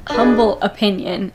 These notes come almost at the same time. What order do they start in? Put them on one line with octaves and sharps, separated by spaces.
D4 B4 D#5 G#4